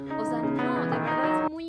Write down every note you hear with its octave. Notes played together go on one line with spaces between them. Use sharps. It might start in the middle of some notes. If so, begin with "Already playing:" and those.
Already playing: C#3
D#4
E3
C#3
B3
E3
D#3
D#4
F#3